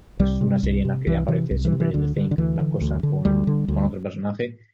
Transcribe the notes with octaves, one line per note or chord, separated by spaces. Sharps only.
C2 G3
C3
C2
C3
C2 E3
C3 E3
C2
E3
C3
E3
D2 D3
D3
D3
D2 E3
D3
D2
D3
D2 G3
D3
D2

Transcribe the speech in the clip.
es una serie en la que aparece siempre The Thing, la cosa con, con otro personaje,